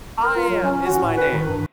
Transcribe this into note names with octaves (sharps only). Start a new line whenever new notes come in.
A#4
F4
F#3
C#4
F#4
A2
B4
D#3
G2